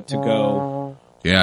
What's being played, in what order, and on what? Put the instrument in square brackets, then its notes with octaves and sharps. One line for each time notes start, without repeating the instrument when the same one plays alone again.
[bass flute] C#3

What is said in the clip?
to go. yeah,